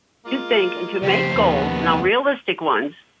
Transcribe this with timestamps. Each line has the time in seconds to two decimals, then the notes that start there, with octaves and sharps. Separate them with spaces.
0.25 G#3 A#3 F4
1.02 F2 C#3 G4 C5
1.35 D#2 B3